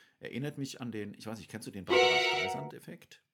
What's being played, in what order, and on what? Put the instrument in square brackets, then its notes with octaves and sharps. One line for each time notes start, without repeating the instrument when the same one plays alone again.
[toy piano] F4 F#4 B4 [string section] A#4 E5 F#5